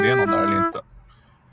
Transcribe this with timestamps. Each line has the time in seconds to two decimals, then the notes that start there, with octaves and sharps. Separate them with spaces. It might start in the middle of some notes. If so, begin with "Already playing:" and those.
Already playing: G4
0.27 E4